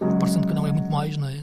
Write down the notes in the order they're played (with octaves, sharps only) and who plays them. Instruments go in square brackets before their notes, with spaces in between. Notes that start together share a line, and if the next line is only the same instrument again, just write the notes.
[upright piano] C#3 F#3 G#3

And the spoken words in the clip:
parecendo que não é muito mais, é?